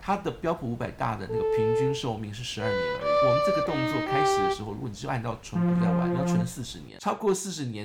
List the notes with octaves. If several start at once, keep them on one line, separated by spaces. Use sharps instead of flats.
A4
B4
D5
D#4
G4
F3